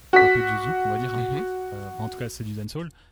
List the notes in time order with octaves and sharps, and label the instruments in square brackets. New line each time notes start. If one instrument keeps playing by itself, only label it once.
[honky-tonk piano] F#4 B6